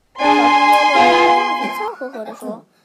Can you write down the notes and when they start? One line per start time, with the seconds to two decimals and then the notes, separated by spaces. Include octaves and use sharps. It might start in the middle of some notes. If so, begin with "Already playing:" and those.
0.20 D4 G#4 G#5 C6
0.94 B3 F4 G#4